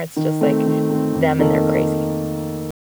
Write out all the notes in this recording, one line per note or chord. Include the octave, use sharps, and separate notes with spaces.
D#3
A3 C4
D#3
A3 C4
F2
D#3 A#3 D#4 A4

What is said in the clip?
It's just like them and they're crazy.